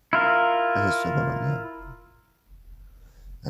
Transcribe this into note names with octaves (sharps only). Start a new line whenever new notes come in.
E4 F4 A#4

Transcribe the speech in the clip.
Esa es su economía. A